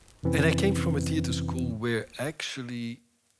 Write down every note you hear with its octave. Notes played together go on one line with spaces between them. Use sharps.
F2 C3 E3 C4 C#4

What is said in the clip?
and I came from a theater school where actually